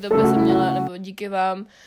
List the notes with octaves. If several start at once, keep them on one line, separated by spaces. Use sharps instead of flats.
C#3 A3 A4
F#4
E4
F#4